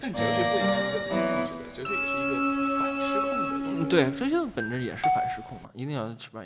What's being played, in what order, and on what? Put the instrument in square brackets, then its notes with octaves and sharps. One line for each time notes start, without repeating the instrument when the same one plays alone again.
[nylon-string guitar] E2 A2 E3 [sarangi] A#3 [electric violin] D5 A#6
[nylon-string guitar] C3 G3 G#5
[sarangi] E3 [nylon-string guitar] F#3 B3
[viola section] C#4 [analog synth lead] E6
[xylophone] G6
F#5